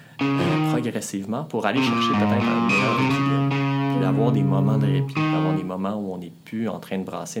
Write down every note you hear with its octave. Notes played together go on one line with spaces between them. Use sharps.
C#3
F3
D#3
C3
A#2
G#2
A#2
C#3
C3
A#2
C3
C#3
C#3
D#3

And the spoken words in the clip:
euh, progressivement pour aller chercher peut-être un meilleur équilibre. Puis d'avoir mm-hmm. des moments de répit, d'avoir des moments où on n'est plus en train de brasser